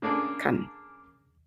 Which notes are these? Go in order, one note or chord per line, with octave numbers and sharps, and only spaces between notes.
C#3 A#3 D4 G#4 A4